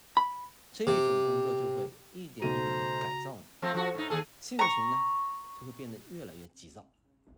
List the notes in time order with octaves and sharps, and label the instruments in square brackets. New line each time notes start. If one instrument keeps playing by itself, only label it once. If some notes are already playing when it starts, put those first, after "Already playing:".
[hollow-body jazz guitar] B5
[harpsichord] C3
[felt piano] B1 A3 D#7 [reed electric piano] C#3 F#4 [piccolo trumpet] C5 [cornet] A#5
[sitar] F3 A3 C4
F3 F#4
A2 D#4
D#2 G#4 A4
[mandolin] A#5 C#6